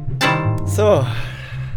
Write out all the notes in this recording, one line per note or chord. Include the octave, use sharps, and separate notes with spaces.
D#3 G3 E4 C5 A5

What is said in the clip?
So.